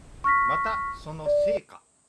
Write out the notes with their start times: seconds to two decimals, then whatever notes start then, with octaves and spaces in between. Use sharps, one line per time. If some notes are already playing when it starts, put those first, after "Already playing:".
0.24 C#6 F6 A#6 B6
1.26 D5